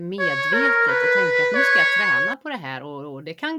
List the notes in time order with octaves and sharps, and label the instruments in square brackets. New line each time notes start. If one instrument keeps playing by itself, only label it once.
[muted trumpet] C#5
A#4
B4
C#5